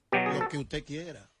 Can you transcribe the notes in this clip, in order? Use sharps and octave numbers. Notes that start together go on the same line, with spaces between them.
B2 F#3 G4
G#4
A4